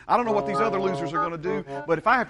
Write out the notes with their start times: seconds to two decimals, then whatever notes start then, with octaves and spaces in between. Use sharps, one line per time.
0.24 C#3 A3
0.54 D4 G#4
0.84 A3
1.14 D4 G#4
1.44 D3 A3
1.65 C#3
1.74 D4